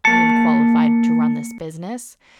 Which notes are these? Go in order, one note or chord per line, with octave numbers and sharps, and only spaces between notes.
A#3 A5 C#7